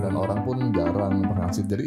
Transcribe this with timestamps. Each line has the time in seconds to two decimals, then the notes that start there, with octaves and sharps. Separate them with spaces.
0.10 D4
0.23 E4
0.36 B3 D4
0.53 C4
0.61 B3 D4
0.74 D4 F4
0.86 C4 E4
0.99 C4 E4
1.11 B3 D4
1.23 G#3 B3
1.36 A3 C4
1.43 B3
1.48 A3 C4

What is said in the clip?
dan orang pun jarang penghasil. Jadi